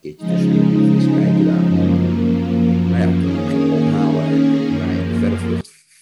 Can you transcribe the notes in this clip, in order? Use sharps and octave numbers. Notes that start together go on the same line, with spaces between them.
C#3 F3 G#3 D#4
F#2 F3 A#3
D#3 A#3 C#4 G#4
F#2 F3 A#3